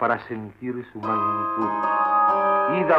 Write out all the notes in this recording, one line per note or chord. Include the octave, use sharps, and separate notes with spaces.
E4 C5 D#5
G#3 D#4 G#4
C#5 D#5 A#5
D#5
G3 G4 G5 G#5